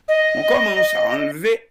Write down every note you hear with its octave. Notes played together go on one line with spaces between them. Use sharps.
D#5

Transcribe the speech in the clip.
on commence à enlever